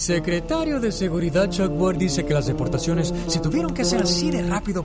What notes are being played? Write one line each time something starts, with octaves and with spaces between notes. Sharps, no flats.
D#3
E3
F3
D3
C#3
C#3
D3
D#3
F3
E3
F#3
F3
E3
F3
F3
F#3
F3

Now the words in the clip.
secretario de Seguridad Chuck Ward dice que las deportaciones se tuvieron que hacer así de rápido